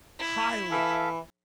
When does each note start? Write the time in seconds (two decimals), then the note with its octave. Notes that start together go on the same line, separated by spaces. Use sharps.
0.19 E4
0.71 E3 A4 E5 F5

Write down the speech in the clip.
highly,